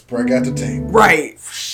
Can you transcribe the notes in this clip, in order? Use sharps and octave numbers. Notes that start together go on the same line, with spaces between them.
D2 C#3 B3
A3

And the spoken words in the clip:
Break out the tape. right.